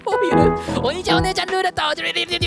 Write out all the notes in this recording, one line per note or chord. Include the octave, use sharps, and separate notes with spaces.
B4
E2 E3 G#4
E1
E3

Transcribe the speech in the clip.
ういう、お兄ちゃんお姉ちゃんルーレット